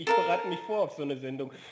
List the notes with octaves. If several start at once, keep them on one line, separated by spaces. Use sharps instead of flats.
A4 A#4 F5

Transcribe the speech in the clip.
Ich bereite mich vor auf so eine Sendung.